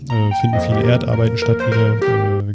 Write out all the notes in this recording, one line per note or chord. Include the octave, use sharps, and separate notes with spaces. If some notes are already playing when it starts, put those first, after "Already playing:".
Already playing: D#2
A#5
G5
F2 F3 A#3 D#5
G4
A#4
A#4
A#4
C5
A#4
G4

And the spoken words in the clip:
äh, finden viele Erdarbeiten statt wieder. Äh,